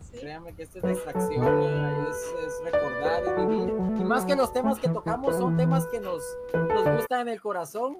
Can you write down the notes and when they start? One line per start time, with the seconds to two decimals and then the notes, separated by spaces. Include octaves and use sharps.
0.83 F#3 B4
1.15 F#3 A4
1.36 B2
1.42 A4
1.46 D3 B4
2.73 D5
3.05 B4
3.27 F#4
3.37 F#3 A4
3.48 A3
3.58 F#3
3.68 A3
3.79 F#3
3.89 A3
3.99 F#3
4.09 A3
4.20 F#3
4.64 A3
4.85 E3
5.06 E3
5.27 E3 B4
5.37 F#3
5.47 E3
6.54 E3 B4
6.70 A4
6.85 D3 D5